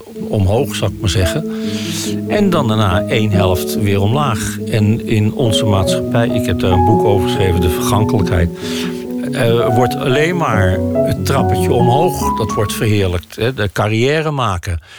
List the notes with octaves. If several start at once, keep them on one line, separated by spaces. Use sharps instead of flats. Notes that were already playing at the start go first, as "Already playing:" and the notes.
A3
A3
G#2
E3
E3
A3 E5
A3
G#2
E3
G#2
A3
G#2
G#2
G#2 D#5
G#2
F#3 D#5
A3
G#2
A3
G#2
G#2
A3
G#2
A3
A3
E2 C#5
B2
C#5
F#3 D#5
B2
B2 D#5
B2
F#3 G#5
F#3
B2
E2
F#3
B2
E2 A5
F#3
F#3
E2
F#3
B3
C#3
F#3
E5
B3 F#5
C#3
C#3 E5
C#3
F#2 C#5
B3
C#3 E5
F#2
F#2 F#5
F#3
F#3 G#5
C#3
C#2 B5
C#2
C#6
A3